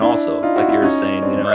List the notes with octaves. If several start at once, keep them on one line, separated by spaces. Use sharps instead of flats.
D4 E4
D#4 F4
E4 F#4
E4 F#4
C#4 D#4
C4 D4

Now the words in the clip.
Also, like you were saying, you know, right.